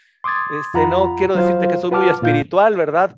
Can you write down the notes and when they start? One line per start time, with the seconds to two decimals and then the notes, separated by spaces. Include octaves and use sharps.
0.24 C6 D6 D#6 G#6 A6
0.74 F2 F4 F#5 A#5 B5
1.35 F#3 F4 C5 F5
1.91 F4 B4 F#5 A5 D6 F6
2.22 A#2 F4 F5 G6